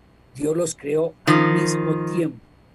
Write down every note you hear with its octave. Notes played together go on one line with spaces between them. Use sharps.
D#3 F3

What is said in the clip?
Dios los creó al mismo tiempo.